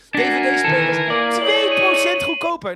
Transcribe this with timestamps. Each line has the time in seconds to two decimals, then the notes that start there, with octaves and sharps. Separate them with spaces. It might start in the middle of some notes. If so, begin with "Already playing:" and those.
0.15 D4 F#4 A#4 G#5 B6 C7
0.64 D#3 E3 A4
1.08 A#3 E4 D5
1.42 A3 D#4 G#4 C#5 F#7
1.71 D#7
2.15 D#7 F#7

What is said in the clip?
DVD-spelers 2% goedkoper.